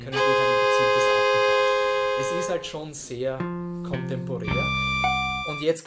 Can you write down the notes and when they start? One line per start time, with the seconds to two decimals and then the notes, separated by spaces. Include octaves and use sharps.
0.12 G#4 C5
3.40 F3
3.93 C3
4.48 C2 C3 D6
5.04 F#5